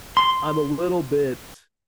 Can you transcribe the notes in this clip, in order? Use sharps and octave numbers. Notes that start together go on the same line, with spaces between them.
C6